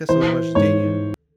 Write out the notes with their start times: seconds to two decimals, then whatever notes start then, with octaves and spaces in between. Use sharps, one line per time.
0.09 E3 C5
0.55 G#2 C#5